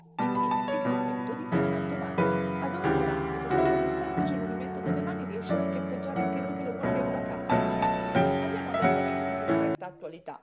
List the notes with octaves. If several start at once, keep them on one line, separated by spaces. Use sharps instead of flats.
B2 G3 B3 A5
B5
A5
C#5
B2 G3 B3
F#2 C#3 E3
F#2 C#3 E3 B4
D2 C#3 E3 G4
D2 C#3 E3 F#4
E4
F#4
F#2 D3 A3
F#2 D3 A3
F#2 E3 A3 C#4 D5
F#2 E3 A3 C#4 F#5
C#2 B2 F#3 A3 C#4
C#2 B2 F#3 A3 C#4 A5
A5
F#2 C#3 F#3 G5
E5
F#2 C#3 F#3 F#5
A2 E3 A3 C#4